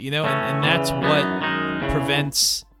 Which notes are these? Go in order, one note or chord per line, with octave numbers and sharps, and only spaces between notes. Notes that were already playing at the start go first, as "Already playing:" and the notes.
A2 E3 A3 C#4
E2 C#3 E3
F#2 E3 B3 D#4
F#2 D#3 G#3 D#4
E2 C#3 E3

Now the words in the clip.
You know, and, and that's what prevents,